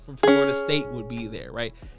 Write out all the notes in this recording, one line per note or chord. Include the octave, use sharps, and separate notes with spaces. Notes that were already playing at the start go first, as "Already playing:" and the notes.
C#4 G#4